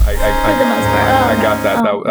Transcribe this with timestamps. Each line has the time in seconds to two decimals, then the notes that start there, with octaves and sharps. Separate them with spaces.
0.18 C#4 D#4 C5 G#5 A#5
0.77 D2 G#2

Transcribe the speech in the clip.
I, I, For I the got, most part. I, Oh, I okay. got that. Oh, that.